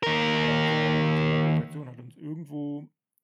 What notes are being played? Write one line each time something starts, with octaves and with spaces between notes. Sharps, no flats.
D#2 A#4